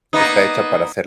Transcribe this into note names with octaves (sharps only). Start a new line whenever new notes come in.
A#3 B3 D#4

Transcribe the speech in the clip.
está hecha para hacer